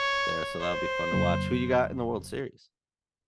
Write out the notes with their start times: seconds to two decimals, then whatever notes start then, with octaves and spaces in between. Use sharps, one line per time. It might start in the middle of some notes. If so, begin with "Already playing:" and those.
Already playing: C#5
0.60 C5
1.12 F2 C#3 F#3 A#3